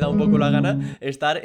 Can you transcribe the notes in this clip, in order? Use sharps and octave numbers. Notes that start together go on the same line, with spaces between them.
E3
G#3
G#3
C#3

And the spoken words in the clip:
da un poco la gana, estar